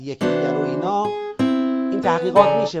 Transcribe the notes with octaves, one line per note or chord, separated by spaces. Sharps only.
E3 B3 D4 F#4 C5
G#4
C4 E4
B3
C#3 A4 D5 G#5 A#5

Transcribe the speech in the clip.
یکدیگر و اینا این تحقیقات میشه.